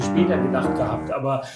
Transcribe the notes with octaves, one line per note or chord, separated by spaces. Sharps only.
G2 G3
F#2 F#3
G2 G3
D3
D#2 D#3